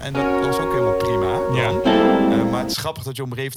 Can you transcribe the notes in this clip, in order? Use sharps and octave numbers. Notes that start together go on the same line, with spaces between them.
C#4 F#4 A#4 C#5
G3 G#3 A#3 C4 E4 A4